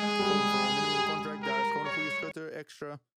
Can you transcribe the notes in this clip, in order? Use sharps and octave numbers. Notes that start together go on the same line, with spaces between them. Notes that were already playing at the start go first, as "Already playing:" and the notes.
Already playing: G#3 G#4
G3
A#4
C#5